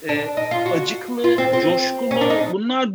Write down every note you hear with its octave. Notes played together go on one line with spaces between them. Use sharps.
D4
D#4
F4
F#4
F4
C4
C4
C#4
D4
D#4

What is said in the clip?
E, acıklı, coşkulu bunlar